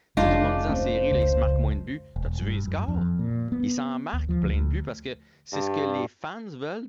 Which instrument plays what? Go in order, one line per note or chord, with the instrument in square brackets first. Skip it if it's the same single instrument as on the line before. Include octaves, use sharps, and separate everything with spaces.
[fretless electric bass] F1 [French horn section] C#3 [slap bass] G#3 [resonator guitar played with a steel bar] D4 D#4 F4
[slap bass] A3 C4 C#4 [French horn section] C5
[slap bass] C#2 C#3
[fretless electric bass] E1
G2
F#2
F2
A#2
B3
D#2
F3
D2
[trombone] G2